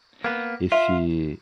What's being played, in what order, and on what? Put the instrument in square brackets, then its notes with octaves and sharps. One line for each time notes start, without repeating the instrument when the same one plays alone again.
[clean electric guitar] A#3 B3
[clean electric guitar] F4 [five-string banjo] E5